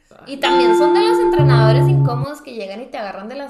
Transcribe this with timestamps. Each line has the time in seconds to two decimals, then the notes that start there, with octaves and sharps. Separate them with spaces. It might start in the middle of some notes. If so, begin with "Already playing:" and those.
0.44 F4 A5
1.39 C#3